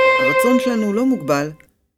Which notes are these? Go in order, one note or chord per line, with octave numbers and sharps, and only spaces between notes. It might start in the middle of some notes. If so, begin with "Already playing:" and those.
Already playing: C5